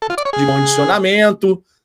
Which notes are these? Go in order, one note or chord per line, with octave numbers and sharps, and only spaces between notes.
A4
F4
D5
C#5
G#4